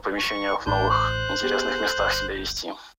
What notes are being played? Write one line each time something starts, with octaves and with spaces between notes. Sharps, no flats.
C#6
A1 A2 D4 G6
C5 F#6
B3 G4 G#4
A4
G1 G6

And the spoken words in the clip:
помещениях, в новых интересных местах себя вести.